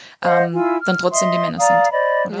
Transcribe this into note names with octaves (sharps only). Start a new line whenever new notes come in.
C5 D#5 F5 F#5
E4 F4 G#5 E6
F6
D#5 E5 C6 D#6
D5 F5 A#5 D#6
C5 D5 D#5 B5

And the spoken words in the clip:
ähm, dann trotzdem die Männer sind. Oder?